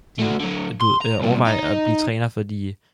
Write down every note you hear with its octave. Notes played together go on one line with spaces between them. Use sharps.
A3 F#4
D3 F#3
C6
A#5
C2 A#2
D#4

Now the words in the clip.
de, du øh, overveje at blive træner for de